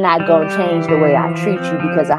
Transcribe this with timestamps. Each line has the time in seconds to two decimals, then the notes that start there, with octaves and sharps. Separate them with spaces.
0.20 G3
0.42 G4
0.65 E3
0.89 E3
1.11 F3
1.34 F3
1.56 C4
1.80 F3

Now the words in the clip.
not to change the way I treat you because of